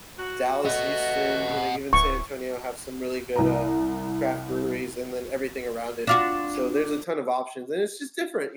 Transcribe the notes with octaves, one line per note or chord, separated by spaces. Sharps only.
F#4
A3 F#4 D#5 F#5
D1 E3 C#6
C2 A#5
D4 F4 F#4